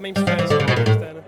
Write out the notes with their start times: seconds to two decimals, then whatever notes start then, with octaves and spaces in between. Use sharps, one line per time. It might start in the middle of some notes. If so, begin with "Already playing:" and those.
0.16 G3
0.27 F3
0.39 E3
0.50 D3
0.60 C#3
0.68 B2
0.76 A#2
0.86 A2